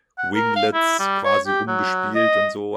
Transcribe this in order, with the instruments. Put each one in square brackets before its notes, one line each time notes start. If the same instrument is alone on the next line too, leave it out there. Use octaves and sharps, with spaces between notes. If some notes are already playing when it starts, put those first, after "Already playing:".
[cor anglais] F#5
A#4
F5
E4
G3
C#5
G4
F#3
D#5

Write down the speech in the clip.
Winglets quasi rumgespielt und so.